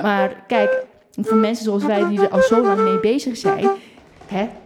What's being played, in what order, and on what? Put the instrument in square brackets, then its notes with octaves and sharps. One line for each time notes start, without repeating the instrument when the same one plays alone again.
[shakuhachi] C5
C5
A4
D4
G4
F4
G4
C5
A4
G4
A4
G4
G4